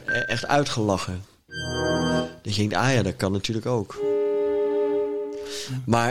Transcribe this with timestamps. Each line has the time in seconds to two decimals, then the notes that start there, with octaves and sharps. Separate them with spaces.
0.08 G6
1.51 E2 B2 D#3 G6
3.96 D4 G#4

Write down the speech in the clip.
echt uitgelachen. Dan ging ik, ah ja, dat kan natuurlijk ook. Maar,